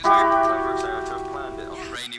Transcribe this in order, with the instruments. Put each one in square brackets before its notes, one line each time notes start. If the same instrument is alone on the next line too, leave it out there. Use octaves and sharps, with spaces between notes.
[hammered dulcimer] E4 F#4 G4